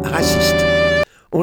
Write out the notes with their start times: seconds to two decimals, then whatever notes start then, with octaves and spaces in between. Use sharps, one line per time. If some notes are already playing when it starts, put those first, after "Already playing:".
Already playing: E2 D3 G3 C#4 F#4
0.20 E2 D3 G3 C#4 F#4 D5